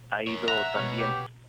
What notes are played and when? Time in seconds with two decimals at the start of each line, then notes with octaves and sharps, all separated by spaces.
0.27 A#4 C#5
0.48 E5 F#5 A#5
0.75 B2 B3 C#5
0.99 G4